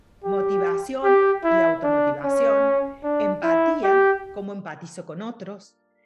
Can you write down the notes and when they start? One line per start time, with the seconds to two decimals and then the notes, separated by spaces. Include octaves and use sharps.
0.24 G4
1.04 G4
1.44 E4
1.84 D4
2.24 C#4
3.04 D4
3.43 E4
3.83 G4